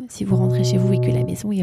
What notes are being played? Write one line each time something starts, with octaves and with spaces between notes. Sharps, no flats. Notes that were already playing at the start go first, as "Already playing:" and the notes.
B2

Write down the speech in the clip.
Si vous rentrez chez vous et que la maison est